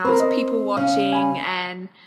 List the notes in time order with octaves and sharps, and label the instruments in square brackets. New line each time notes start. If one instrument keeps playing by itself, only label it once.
[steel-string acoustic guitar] C4 [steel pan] A#4 B4
[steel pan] D#5
[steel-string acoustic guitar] C#3 C#4
[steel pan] G#5 B5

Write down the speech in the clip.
I was people watching and